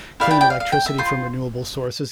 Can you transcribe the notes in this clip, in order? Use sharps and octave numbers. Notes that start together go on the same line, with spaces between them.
E4 G4 B4 D5 F5
G5
G5
F5
F5
G5
E5
F4 C5 C6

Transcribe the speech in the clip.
clean electricity from renewable sources.